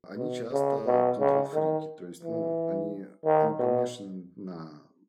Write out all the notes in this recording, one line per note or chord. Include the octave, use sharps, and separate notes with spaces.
B2
C#3
B2
C#3
D#3
E3
D#3
B2